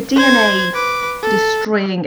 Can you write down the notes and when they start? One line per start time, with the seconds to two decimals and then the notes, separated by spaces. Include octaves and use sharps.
0.16 C5 G#6
0.73 B4 D6
1.22 A4